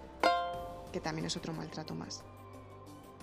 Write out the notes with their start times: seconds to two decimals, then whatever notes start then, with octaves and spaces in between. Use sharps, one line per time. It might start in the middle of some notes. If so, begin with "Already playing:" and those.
0.23 C5 F5